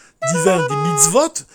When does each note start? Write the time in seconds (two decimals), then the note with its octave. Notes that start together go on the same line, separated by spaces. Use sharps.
0.22 E5
0.34 B4
0.46 F#4
0.58 B4
0.70 G#4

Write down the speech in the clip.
divins, des mitzvot,